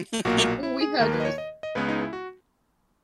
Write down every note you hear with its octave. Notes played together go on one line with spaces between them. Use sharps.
B1 A#2 A#3 F#4
E4
G#4
D#2 D#3 A#3 A#4
B4
D#5
C#5
D#5
D#5
C#2 C#3 G#3 B3 B4
D#4
E4
F#4